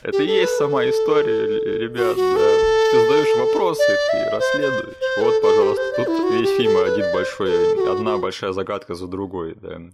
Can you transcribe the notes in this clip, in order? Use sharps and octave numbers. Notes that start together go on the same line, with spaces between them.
G4
A4
B4
A4
F#4
F#4
A4
D5
E5
C5
C5
C5
A4
A4
G4
C5
D5
E4
F#4
G4
A4
B4
D5
C5
B4
A4
G4
F#4
F#4